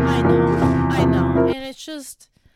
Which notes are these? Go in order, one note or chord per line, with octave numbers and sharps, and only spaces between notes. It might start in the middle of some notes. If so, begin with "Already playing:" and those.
Already playing: E2 C3 F3 A#3 F4
E2 C3 F3 A#3 F4
E2 C3 F3
E2 C3 F3
F3 C4 E4 A#4